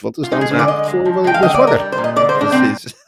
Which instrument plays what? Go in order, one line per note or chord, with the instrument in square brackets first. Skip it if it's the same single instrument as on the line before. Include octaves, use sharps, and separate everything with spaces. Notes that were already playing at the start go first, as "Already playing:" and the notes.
[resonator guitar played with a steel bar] F4
G#3 D#4
G#4
D3 C5
D5
G#3 D#5
G#3
F3
G#3 G5
F5
D3 D#5
D5
G3
A#4
G3
C5
A#2
D#5
D3 D5
C5
G#3
D4
A#2 C4